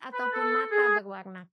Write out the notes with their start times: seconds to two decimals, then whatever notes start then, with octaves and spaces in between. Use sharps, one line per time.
0.13 B4
0.33 A4
0.71 G#4